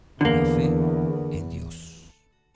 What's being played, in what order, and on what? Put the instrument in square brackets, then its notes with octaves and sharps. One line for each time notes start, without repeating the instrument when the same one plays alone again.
[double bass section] E2 [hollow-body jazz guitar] D3 A#3